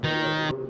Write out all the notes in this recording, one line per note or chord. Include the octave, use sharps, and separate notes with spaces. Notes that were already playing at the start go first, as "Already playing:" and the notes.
D#3